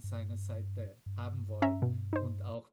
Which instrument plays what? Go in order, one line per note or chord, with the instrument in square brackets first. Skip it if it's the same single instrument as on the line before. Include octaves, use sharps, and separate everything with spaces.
[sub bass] G2
G2
[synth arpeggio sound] C#4 E5 A#5
B2
D#4 C5